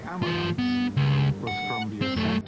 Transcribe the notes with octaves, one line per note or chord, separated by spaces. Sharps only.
E3 F4
B3
C#2
F#5
C4
F#2 A3